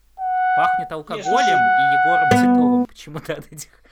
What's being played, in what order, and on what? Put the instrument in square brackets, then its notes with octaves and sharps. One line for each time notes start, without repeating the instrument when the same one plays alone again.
[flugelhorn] F#5
F#5
[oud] B3